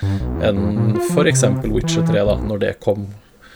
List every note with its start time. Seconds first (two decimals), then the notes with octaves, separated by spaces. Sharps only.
0.02 G2
0.20 B1
0.36 E2
0.56 F2
0.76 A#2
0.95 F4
1.09 F3
1.30 C3
1.64 D1
1.84 E3
2.26 B1